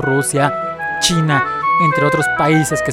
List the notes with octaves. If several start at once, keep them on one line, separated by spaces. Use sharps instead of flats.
F#5
E5
G#5
A4
F#4
A4
C#6
C5
F#5
E4
G5
D#5